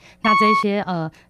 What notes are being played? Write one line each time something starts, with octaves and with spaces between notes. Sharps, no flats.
C#6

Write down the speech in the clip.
那这些呃，